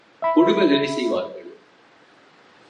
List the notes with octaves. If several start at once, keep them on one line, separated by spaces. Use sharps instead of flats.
E5 B5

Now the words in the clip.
கொடுமைகளை செய்வார்கள்.